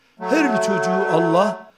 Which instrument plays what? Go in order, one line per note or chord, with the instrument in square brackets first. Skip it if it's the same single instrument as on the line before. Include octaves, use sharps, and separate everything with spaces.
[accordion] F#3 A3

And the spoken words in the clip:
Her çocuğu Allah